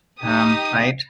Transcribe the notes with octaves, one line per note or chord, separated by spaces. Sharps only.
D#4 G4 D#6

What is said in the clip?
um, right?